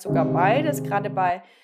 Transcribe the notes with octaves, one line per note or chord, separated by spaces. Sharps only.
C3 D#3 G#3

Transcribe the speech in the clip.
sogar beides. Gerade bei